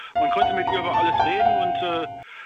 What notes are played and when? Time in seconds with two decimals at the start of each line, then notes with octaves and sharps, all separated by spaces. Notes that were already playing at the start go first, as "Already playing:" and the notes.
0.15 F5
0.41 F#5
0.67 A#5
0.93 A5
1.12 G#5
1.19 G5
1.39 F5
1.45 F#5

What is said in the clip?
man konnte mit ihr über alles reden und äh,